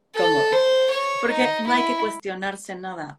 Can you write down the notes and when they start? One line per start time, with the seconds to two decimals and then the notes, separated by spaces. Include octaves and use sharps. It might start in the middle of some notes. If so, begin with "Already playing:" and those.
0.15 A4
0.52 C5
0.91 C#5
1.29 D#4
1.67 E4